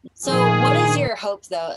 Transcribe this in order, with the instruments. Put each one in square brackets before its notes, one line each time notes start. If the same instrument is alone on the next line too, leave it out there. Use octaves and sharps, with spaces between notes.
[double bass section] A#2 D#3 F3 [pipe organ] G#4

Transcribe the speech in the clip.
So, what is your hope, though?